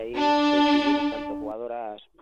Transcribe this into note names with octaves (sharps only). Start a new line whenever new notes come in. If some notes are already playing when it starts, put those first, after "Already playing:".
D4